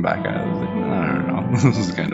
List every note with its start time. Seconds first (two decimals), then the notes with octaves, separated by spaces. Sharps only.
0.16 G2 F3 E4
0.31 F4
0.46 B4
0.62 B4
0.77 A4
0.91 B3
1.06 G2 F3 C4
1.22 C4
1.38 B3
1.52 B3
1.66 C4
1.75 D4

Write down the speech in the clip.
back at it, I was like, no, don't know, this was kind